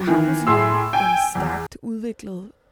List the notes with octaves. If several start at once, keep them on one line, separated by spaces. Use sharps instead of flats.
D#3 E3
A2 G#4 C6 E6
G5 G#5
E2